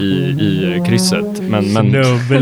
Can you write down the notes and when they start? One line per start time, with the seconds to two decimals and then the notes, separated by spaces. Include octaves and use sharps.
0.11 C#3
0.37 D#3
0.63 F3
0.88 F#3
1.15 G#3
1.40 F#3